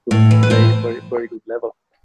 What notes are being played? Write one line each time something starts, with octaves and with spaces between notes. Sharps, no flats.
A2
E3
B4
A2 C5